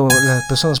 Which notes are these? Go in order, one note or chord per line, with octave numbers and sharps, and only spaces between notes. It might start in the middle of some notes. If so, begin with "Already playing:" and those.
G#5